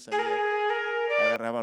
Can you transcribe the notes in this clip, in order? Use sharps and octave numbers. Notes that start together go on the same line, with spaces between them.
G#4
A#4
G#4
A#4
D5